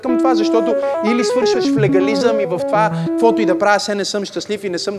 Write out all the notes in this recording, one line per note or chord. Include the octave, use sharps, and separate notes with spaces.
E4
C#4
C#4
E4
G#4
G#4
B4
G#4
F#4
C#4
C#3
C#4
C#4
C#4
B3
C#4
B3
C#4
E3
E3
E4
E4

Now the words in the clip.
към това, защото или свършваш в легализъм и в това, каквото и да правя, се не съм щастлив и не съм